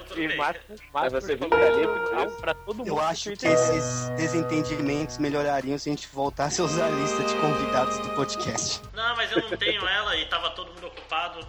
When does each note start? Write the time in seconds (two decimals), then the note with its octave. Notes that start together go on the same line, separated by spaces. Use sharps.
1.52 A#4
3.45 B2 D#5
6.60 G#3 A#3 G4 C5 D#5 D#6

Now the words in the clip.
tudo E. Márcio, Mas Márcio você viu falou que tá ali, isso algo pra todo mundo. Eu no acho que ver. esses desentendimentos melhorariam se a gente voltasse a usar a lista de convidados do podcast. Não, mas eu não tenho ela e tava todo mundo ocupado.